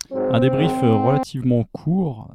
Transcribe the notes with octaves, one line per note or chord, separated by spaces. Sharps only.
G#2 F#3 C4
G#2 D#3 F#3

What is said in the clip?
Un débrief euh, relativement court.